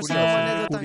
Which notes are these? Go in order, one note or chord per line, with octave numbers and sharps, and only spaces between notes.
E3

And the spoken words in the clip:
es sí curioso. como es muy anécdota